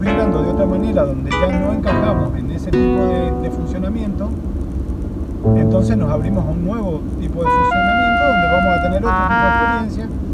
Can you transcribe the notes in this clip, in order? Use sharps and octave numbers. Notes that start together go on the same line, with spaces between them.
A3 C#4 D4 F4 A4
G#4 B4 B5 D6
C4 D4
G1 B2 E4 F#4 C5 D#5
B3 F#4 B4
A2
B4
F5
F#3
A#3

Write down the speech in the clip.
vibrando de otra manera donde ya no encajamos en ese tipo de funcionamiento entonces nos abrimos a un nuevo tipo de funcionamiento donde vamos a tener otro tipo de experiencia,